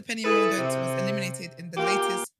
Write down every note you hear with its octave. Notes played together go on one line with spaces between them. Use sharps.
E4 G#4 A4 B4
C3
A#2 A#3 G4